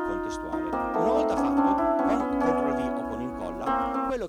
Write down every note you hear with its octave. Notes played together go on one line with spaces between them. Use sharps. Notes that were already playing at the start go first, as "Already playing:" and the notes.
Already playing: D#4 F4
D#4 F4
A#3 C4
A3 B3
A#3 C4
B3 C#4
C4 D4
D4 E4
B3 C#4
B3 C#4
B3 C#4
A#3 C4
C4